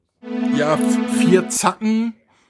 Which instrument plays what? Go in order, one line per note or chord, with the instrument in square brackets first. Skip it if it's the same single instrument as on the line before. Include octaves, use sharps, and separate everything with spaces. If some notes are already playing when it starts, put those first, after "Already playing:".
[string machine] A3 B3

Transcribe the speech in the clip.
ja, vier Zacken